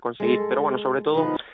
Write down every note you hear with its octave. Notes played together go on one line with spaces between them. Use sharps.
G#3 A4
D#3 F3 B3